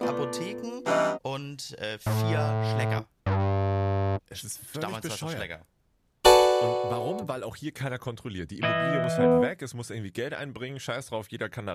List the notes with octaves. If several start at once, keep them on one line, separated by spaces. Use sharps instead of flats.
A#2 A3 B3 F4 B4 D5
G2 E3 F#3 C#4 D#5
A2
G2
F#4 A4 B4 D5 G#5 A5
E3 E4 D#5
B3